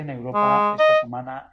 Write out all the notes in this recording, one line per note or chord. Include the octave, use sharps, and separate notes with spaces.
G#3
D#5